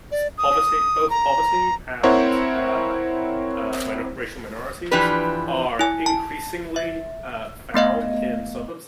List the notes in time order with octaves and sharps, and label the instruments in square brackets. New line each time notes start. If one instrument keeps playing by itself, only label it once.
[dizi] D5
D#6
A#5
[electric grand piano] C4 E4 A#4 C5 C#5 F#5
[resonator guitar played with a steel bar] E3 F3 D4 G4 B4
[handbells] E4 G#5
A5
E5
A3 B3 D#5 F5